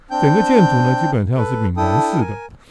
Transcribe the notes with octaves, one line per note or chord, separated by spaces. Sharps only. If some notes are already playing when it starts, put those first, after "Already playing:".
C4 D4 G5 G6
A4 B4
D4 E4 A4 G5 D#6
A#4 G#5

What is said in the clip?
整个建筑呢，基本上是闽南式的。